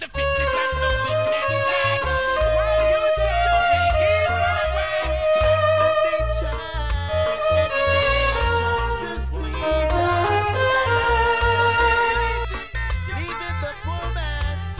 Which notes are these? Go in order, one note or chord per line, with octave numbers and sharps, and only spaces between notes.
C#5
C5
C5
D#5
C#5
C5
D#5
D#5
F5
D#5
F5
D#5
D#5
D#5
D#5
C#5
A#4
D#4
F4
G#4
C5
A#4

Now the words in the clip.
The fitness and the witness straight. While you search, we keep on wait. They try every day to squeeze out a dollar. Leaving the poor man